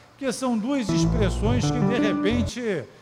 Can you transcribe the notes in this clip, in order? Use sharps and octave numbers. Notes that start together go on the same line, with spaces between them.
E3
A1
A#1
G1
D3
G3
D4
F1